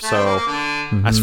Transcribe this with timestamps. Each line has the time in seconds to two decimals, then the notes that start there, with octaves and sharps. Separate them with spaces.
0.03 A3
0.14 C4
0.25 A#3
0.36 A#3
0.46 D3